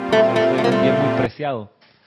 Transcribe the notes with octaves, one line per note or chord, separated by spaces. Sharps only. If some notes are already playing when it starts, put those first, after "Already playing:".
Already playing: A#2 G3 C4 F4
A3
A3
A3
A#3
A3